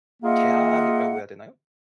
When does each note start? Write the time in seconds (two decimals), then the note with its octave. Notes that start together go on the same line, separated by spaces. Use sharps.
0.23 A#3 F4 G#4 D#5 E5 F#5